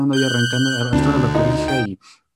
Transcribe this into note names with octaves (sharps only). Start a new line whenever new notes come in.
F#6 G6
D2 D4
D#4
G5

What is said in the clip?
uno ahí arrancando, arrastrando la cobija y